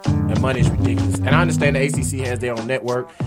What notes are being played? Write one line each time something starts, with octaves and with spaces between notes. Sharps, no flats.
F2 G#2 D3
C#2 A2 D3 F3
G2 C4 C#4
D#3 B3